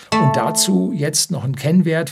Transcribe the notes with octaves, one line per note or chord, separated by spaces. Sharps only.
A3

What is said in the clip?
Und dazu jetzt noch ein Kennwert.